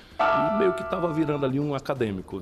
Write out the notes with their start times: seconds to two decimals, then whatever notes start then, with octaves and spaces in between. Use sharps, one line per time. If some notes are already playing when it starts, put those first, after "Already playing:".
0.19 E5 F#5 A5 D6 F6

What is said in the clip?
E meio que estava virando ali um acadêmico.